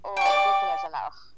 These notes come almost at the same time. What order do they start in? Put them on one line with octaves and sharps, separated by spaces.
G5 C#6 D5 D6